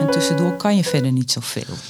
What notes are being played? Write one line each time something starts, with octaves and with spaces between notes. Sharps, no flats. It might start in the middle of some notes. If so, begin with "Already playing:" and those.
Already playing: C#4
B4
B4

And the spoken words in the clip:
En tussendoor kan je verder niet zoveel.